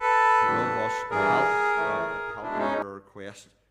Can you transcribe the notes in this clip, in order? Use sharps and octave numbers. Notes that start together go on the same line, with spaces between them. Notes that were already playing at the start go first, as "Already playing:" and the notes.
Already playing: A4 B4
F2 D3 G3
G2 E3 G3 G#4 A#4
A2 E3 A3
B2 G#3 D4 E4
C#4 D#4